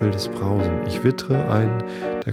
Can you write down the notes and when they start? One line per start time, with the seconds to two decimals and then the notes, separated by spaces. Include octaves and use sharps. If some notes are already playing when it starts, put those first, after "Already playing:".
Already playing: A#2 F#3 A#3 D4 G#4
0.23 A#2
0.59 F#3 A#3 D4 G#4
0.94 F#3
1.30 A#3 D4 F#4
1.66 F#3
2.02 A#3 D4 F#4